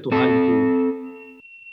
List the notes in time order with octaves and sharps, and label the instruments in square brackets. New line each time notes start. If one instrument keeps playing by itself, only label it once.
[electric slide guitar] C4 A4